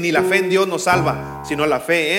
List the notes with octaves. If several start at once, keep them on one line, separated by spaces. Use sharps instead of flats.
F#3
C#2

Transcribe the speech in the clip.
ni la fe en Dios nos salva, sino la fe